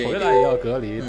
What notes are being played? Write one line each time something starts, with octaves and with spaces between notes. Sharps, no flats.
G4
A5
B4